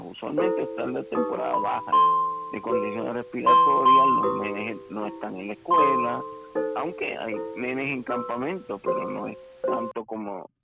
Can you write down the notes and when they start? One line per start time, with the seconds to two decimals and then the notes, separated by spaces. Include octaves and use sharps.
0.38 E4 A4 C5
1.15 D#4 G4 B4 D#6
1.53 B5
1.92 D#4 A4 C5 C6
2.70 F#4 B4
3.46 E4 B4 C6
3.85 C6
4.23 E4 G4 B4 D#6
5.01 E4 G4 C5
5.71 C6
5.78 D#4 A4 C5 D#6
6.55 D#4 A4 C5
7.32 E4 A4 C5
8.09 F#4 B4 E6
8.86 F#4 C5
9.64 F#4 C5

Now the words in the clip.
Usualmente está en la temporada baja de condiciones respiratorias los nenes no están en la escuela aunque hay nenes en campamento pero no es tanto como